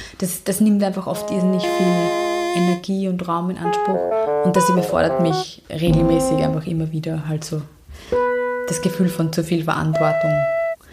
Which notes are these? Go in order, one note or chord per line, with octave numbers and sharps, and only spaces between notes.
G#3
F4
G#4
F2
A3
D3
B4
G#2
E2
C3
F#4
G#1 D#2 C4
B4
E5